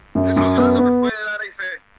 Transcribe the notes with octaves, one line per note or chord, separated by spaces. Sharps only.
F#2
F#2
B3
B3